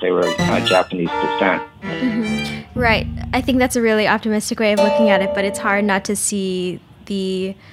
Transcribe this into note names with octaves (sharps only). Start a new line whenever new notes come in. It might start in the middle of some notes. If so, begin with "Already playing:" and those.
D5 B5
G1 F3 B6
A#2
E6 F6 A6
D4 A#4
E3 G3
D2 G5
D#1 G#1 A#2
G#3 A#3 C4 D5 F5 A5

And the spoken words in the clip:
they were uh, Japanese descent. Hmm Right. I think that's a really optimistic way of looking at it, but it's hard not to see the